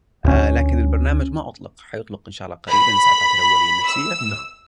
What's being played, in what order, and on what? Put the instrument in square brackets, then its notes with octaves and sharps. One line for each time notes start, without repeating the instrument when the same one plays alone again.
[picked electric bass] D2 C#4
[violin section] B5
E6